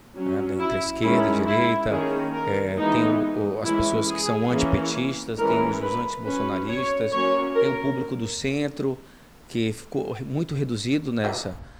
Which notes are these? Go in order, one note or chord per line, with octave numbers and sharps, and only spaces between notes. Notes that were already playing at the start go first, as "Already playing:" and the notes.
F#3 C#4
E4
D#3 G#3 C#4 E4
E4
D#3 A#3 C#4 G#4
A#4
E3 G#3 B3 D#4
E3 G#3 C#4 E4
G#4
E3 A#3 C#4
E3 G#3 C#4 A#4
B4
F#3 C#4 B4
C#5
F#3 A#3 C#4 C#5
A#4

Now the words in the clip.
né, entre a esquerda, a direita, é, tem o, o, as pessoas que são antipetistas, temos os antibolsonaristas, tem o público do centro, que ficou muito reduzido nessa,